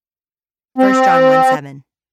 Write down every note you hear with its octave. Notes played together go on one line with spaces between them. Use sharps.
C4